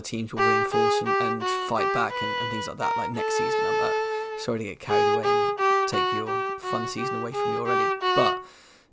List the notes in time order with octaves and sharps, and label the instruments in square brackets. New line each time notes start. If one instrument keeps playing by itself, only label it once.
[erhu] G4
G#4
G4
F#4
G4
B4
A#4
A4
G#4
G#4
G4
F#4
G4
F#4
G4
G#4
G4
F#4